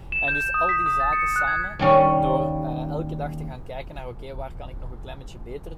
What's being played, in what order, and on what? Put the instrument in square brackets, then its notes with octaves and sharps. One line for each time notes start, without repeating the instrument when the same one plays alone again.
[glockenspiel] E7
G6
G6
D#6
B6
D#6
A6
C#7
F#6
G#6
[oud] D#2 G3 C#4